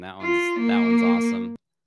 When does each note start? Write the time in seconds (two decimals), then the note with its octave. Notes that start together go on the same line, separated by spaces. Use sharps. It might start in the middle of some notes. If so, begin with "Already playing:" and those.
0.22 F4
0.59 A#3